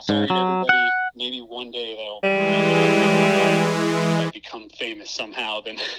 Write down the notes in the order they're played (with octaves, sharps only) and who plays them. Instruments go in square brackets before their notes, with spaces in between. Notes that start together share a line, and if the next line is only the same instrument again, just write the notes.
[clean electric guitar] G#2
F#3
F#5
[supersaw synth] E3 G#3 [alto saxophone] G3